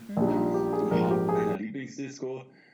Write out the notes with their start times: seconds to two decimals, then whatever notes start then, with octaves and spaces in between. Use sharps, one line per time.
0.17 A#1 A#2 G3 D4
0.27 D#4
0.36 F4
0.54 G4
0.73 G#4
0.91 A#1 G#2 F3 A#4
1.11 G4
1.29 G#4